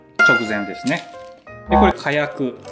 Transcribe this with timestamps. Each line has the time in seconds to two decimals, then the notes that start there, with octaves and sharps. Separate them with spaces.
0.19 F5
1.69 C#2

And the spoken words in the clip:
直前ですね。でこれ火薬。